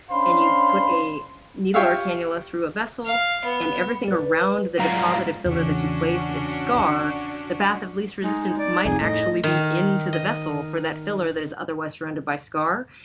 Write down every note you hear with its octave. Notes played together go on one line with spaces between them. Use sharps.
C#4 D4 C5 F5 B5 C6
F4 G4 C#5 E5 F5
F5
B3
B4 D5
G#2 F#3 F4 A#5
E2 C#3 E3 C#4 D4 F#4
G#3 D#4
D5
C2 F2 A2 G#4
A2 D#5
D#3
D#5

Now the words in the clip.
and you put a needle or a cannula through a vessel and everything around the deposited filler that you place is scar, the path of least resistance might actually be into the vessel for that filler that is otherwise surrounded by scar.